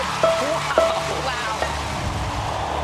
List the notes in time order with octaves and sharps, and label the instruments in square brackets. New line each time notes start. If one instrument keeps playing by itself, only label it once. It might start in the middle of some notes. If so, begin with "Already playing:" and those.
[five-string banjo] E5
E5
A#5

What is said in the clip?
Wow! Wow!